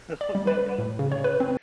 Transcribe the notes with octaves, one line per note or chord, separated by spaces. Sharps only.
D5
G3
B4
A2
C#3
C#5
B4
C4